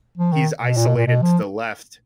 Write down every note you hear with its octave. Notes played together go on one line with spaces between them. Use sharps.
F3
D#3
B2
A#2
B2
A#2
B2
F3